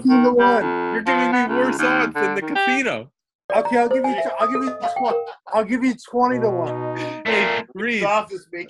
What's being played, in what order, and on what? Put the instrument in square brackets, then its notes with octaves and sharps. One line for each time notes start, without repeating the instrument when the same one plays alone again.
[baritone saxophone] D#3
G3
F2
F3
B3
C#2
D#2
D3
D#3
G4
[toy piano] D5
A#5
C5
G#5
E5
D#6
A4
D#5
F5
G5
A#4
[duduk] B2
[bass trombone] D#4
[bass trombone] A#2 [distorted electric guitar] A3 C4 [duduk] A#4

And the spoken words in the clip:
Fifteen to one. You're giving me worse odds than the casino. Okay, I'll give you. I'll give you. Tw- I'll give you twenty to one. Hey, Reid, He's off this week.